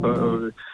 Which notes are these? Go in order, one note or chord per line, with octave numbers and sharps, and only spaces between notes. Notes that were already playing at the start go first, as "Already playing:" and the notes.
Already playing: C2 A#2 F3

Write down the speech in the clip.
euh,